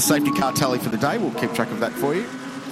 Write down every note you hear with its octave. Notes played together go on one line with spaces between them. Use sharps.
D4 G4 G#4 G#5
C#6
D#4
A#4 D#5 F#5 B5 C6
F4 B4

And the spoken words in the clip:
safety car tally for the day. We'll keep track of that for you.